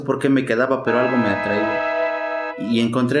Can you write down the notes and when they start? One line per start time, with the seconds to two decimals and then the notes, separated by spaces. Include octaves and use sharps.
0.87 D#4 B4 E5 G#5 E6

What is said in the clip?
por qué me quedaba, pero algo me atraía. Y encontré